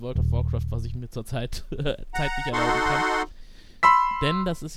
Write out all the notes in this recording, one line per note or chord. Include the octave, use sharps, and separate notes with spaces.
D#1
F#5 A#5
D#4 F#4 A4 F#5 C6
B5 C6 E6 B6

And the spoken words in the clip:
World of Warcraft, was ich mir zurzeit zeitlich erlauben kann. Denn das ist